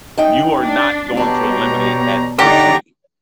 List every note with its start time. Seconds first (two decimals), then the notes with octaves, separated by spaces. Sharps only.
0.18 F#2 D#4 G5
0.63 D4
1.17 B2 D4 G4 C#5 A#5
2.39 D3 D4 D#4 G4 C#5 D5 F#5 A#5